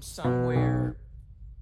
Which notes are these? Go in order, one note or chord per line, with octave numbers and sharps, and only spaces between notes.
B2
B1